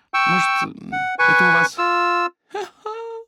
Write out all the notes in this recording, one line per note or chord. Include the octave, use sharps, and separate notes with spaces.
G5 C#6 E6
F#5
B4 G#5 C#6
F4 E6